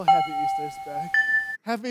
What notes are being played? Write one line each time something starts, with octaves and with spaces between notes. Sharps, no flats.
G5
A6